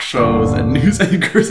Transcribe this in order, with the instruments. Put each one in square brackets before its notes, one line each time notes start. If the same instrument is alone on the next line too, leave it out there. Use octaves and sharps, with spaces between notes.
[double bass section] G1 [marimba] D#2 A#2 C#6 [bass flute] D3 [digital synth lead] A#3